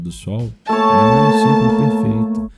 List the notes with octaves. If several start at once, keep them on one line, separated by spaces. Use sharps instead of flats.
A3 A#3 C#5 A5